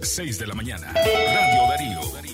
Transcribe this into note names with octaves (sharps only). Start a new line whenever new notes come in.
E5
A4
F#5